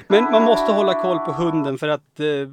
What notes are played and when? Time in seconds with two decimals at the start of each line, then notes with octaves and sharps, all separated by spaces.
0.10 D4 E4 F#5 B5
0.38 D4 F#4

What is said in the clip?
Men man måste hålla koll på hunden för att eh,